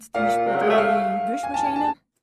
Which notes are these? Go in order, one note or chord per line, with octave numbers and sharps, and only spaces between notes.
A#2 F5
C3
F#3
G#3
A3
F5
G#5
A5
G#5
A5